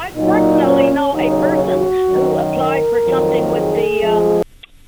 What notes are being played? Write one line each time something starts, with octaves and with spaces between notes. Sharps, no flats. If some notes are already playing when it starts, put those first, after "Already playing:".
A#2 F#3 D#4
C#4
D#2 C#3 F#3 D#4
F#4
F#2 D#3 F#3
A#4
F2 D#3 F#3
G#4
F2 F3 G#3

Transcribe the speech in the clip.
I personally know a person who applied for something with the um,